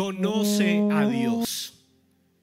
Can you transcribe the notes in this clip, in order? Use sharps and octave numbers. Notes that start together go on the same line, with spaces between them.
F#3
G#3
B3
A#3